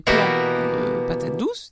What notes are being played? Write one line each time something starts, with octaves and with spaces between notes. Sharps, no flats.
B2 E3 A#3 B3 F#4 G4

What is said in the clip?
plants de patates douces,